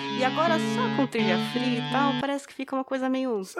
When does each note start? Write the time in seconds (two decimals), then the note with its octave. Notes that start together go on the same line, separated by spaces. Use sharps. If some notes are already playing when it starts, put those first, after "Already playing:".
Already playing: C#3
0.10 G#3
0.47 A3
1.18 D3 A3
1.54 B3
1.90 B3